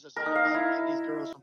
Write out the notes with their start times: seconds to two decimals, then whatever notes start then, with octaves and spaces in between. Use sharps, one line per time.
0.16 A#4
0.26 D#4
0.35 F5
0.45 D#4
0.54 E4